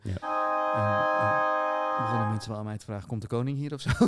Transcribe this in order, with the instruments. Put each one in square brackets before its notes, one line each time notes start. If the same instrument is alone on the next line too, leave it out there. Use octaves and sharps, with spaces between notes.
[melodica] C4 D#4 D#5 G#5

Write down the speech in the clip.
Ja. En eh, begonnen mensen wel aan mij te vragen, komt de koning hier of zo?